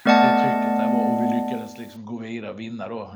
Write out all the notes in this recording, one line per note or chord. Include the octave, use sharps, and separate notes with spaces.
A3 B3 D5 D#5 F#5 A5